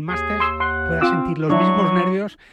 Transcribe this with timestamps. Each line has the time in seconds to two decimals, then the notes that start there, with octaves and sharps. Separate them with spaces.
0.08 D#2 G#4
0.40 C6 E6
0.60 F#5 C6
1.01 C4 F4 D6 E6
1.50 F#3 D4 E4 C#6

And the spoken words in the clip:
Masters pueda sentir los mismos nervios